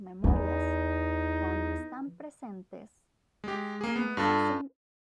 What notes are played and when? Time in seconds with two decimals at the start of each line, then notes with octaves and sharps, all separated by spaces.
0.24 E2 E3 D#4
3.44 G#3 G4
3.81 A#3 G#4
3.96 B3
4.17 G2 F4 A4 A5